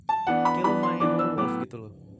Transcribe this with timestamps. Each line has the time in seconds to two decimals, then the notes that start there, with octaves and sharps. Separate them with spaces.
0.09 A5
0.27 E3 B3 D4 F#5
0.45 B5
0.64 E3 B3 D4 B5
0.83 C6
1.00 E3 B3 D4 D6
1.19 E6
1.37 A2 F#3 B3 D6